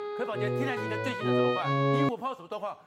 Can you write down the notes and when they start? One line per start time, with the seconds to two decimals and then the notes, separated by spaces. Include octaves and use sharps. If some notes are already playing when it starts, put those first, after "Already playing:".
Already playing: G#4
0.35 B2 G#4
0.77 A2 B4
1.21 B2 D#5
1.64 C#3 C#5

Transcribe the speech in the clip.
可宝杰，天然气跟最近的怎么快？英国泡什么状况？